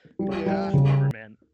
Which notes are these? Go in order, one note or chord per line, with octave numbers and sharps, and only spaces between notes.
G3
G3
C#3